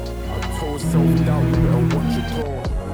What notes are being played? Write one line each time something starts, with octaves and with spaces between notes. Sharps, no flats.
F#2 B5
B2 D#3 E3
A#3 G5 G6